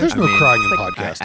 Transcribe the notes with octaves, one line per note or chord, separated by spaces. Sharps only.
D#6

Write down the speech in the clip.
There's I no mean, crying in like, podcasting.